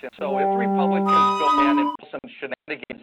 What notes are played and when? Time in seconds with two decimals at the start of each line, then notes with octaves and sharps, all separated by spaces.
0.21 G3
1.06 B5 D#6
1.45 D4